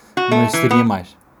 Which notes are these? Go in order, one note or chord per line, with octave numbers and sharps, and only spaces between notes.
F#4
A3
E3
B3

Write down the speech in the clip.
não existiria mais.